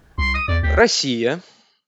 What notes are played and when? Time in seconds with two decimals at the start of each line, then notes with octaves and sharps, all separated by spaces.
0.18 C2 C6
0.34 D#6
0.48 E2 D5
0.63 D2 G4